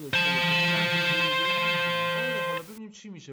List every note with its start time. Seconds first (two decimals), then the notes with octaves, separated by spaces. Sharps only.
0.14 C5 A5